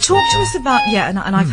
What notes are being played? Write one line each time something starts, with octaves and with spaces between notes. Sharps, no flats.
A#5
G#5